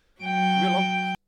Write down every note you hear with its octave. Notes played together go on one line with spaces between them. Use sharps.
F#3 G5